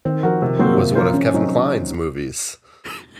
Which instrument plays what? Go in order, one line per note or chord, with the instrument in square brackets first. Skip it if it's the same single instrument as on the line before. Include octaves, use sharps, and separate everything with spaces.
[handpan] D#3 [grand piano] C4
[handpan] F3 [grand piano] F#4 A#4
[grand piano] C3
[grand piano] F#3 C4 F#4 C5 [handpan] A#3
[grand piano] C3
F3 A#3 F4 C5
[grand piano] C3 [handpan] C#4
[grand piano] D#3 F#3 C4 D#4